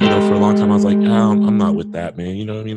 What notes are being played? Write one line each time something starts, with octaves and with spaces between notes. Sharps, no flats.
G#3 G4 A4 C5 D#5 G5